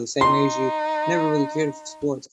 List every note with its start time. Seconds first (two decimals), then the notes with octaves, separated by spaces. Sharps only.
0.21 D#4 C6